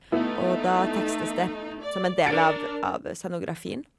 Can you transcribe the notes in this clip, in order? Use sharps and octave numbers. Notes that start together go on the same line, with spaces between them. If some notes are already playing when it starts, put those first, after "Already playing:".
A3 B3 D#4 E4
D5
D4 A#4 A6 C#7 D7